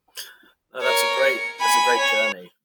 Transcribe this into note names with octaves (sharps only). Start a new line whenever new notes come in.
A#4 C#5
C#7
G#5 B5
C#5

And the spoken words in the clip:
No, that's a great that's a great journey.